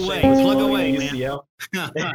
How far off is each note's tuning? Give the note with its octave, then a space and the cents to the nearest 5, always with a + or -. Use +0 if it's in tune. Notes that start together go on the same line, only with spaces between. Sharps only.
C4 +45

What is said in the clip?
away, shameless plug away, UCF.